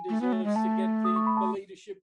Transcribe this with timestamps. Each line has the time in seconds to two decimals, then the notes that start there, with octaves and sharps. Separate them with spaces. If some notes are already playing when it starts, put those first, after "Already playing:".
Already playing: G#5
0.09 A3
0.21 B3
0.32 A3
0.44 G#3
0.56 A3 A5
1.05 D#6
1.16 C#6
1.27 B5
1.37 A5